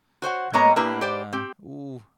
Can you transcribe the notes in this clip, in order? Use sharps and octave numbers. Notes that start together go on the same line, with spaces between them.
F#4 C5 C#5 F#5
G#3 A#3 B3 C#5 D#5 A#5
A#3 D4 E4 G4 B4
G4 C5 D5
C4 G4